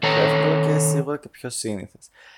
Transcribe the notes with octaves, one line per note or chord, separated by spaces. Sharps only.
D#3 A4 C#5 A5 A#5